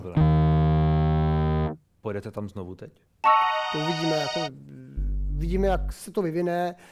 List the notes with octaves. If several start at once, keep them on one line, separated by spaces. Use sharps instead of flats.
D#2 D#3
D#5 F#5 A5 A#5 C#6 E6
G1